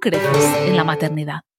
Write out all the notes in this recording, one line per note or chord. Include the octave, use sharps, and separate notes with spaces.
G3
C#3
D3
C4
D3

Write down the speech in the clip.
creces en la maternidad.